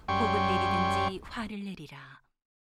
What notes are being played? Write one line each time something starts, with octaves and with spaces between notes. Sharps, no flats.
F#2 G3 C#5 G5 C6 C#6